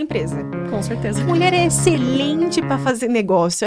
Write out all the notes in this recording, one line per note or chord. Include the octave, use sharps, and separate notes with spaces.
C#2
C#3
F3
C#2
C#2
C#3
F3
C#2
C#3
F3
G#3
F4
C#3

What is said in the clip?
empresa. Com certeza. Mulher é excelente para fazer negócio.